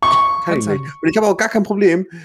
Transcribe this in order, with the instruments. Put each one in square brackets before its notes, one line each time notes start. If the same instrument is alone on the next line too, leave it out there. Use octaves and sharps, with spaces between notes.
[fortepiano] C#6